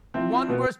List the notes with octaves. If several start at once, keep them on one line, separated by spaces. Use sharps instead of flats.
F3 C4 E4
B2 B3